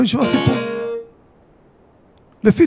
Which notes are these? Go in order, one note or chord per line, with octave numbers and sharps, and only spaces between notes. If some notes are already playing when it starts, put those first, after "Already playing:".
C#3 F3 G#3 A#3
C#4
A#3
C#3 F3 G#3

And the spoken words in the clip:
נשמע סיפור. לפי